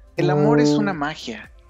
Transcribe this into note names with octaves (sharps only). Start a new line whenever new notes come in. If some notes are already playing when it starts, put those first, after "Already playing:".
D3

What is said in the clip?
el amor es una magia.